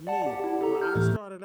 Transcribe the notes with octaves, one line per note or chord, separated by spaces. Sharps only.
D5 F#5 A5
G4 F#5
E4
G4 A4 A#5
F6 G6
A2 E3 A3